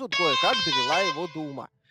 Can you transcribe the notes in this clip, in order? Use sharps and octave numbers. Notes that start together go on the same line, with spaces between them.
C#5
C5
C5
B4
C5